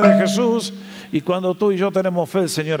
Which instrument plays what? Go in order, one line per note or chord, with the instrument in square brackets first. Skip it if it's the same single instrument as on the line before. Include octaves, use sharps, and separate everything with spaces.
[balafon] G3 D#5 E5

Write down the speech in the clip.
de Jesús. Y cuando tú y yo tenemos fe, el Señor